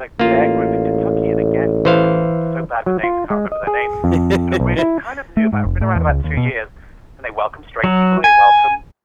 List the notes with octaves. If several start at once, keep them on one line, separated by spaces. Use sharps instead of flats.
A1 A#3 F4
E3 C5 F5
F#3
F4
G#3
D#5
G#4
F2
B1
E4
A3
G#2
F1
A2
E2
C#2
D#2
B2
F#3
G#5